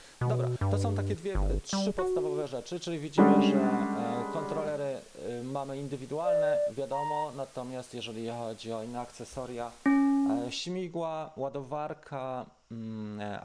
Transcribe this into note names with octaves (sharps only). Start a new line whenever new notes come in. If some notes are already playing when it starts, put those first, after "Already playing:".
B2
G2
G1
G3
F#4
G3 G#3 C#4 D4 A4 F#5
D5
A#5
C#4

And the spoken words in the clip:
Dobra, to są takie dwie, trzy podstawowe rzeczy, czyli widzimy, że e, kontrolery e, mamy indywidualne, wiadomo, natomiast jeżeli chodzi o inne akcesoria, śmigła, ładowarka, mm,